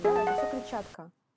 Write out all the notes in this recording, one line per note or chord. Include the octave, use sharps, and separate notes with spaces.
G#4
A5
F#5
D#5